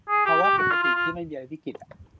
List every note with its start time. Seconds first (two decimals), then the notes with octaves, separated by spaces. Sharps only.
0.09 G#4
0.26 G4
0.43 G4
0.58 F#4
0.71 F4
0.83 F4
0.95 F4